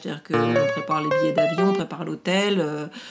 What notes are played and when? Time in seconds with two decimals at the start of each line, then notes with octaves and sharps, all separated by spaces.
0.33 A#2
0.56 C#5
0.91 C#6
1.11 C5
1.38 E5
1.58 G4